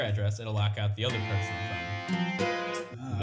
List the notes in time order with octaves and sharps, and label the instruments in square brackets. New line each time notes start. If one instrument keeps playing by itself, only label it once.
[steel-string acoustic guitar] A2 [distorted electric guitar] C4 F4
[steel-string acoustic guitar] F3 F#3 [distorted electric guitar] C4
[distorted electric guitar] G#3 [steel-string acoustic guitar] F4 B4 C5